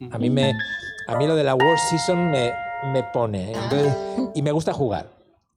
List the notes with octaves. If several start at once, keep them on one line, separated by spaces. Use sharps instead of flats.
B3 D#4
A2 A5 A6
G#6 A6
D5 D#5 F5 A5 B5
F5 A#5
E2 C3 E3
D3 E3 G#3 F5 G5
G3 A4 E5 G5